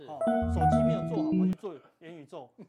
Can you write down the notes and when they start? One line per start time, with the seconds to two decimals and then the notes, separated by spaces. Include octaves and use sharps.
0.21 E5
0.27 A#3 F#5
0.42 E2
0.57 D#3 F#5
0.72 A#3 E5
0.87 E3
1.02 E3
1.17 D#4
1.32 F#3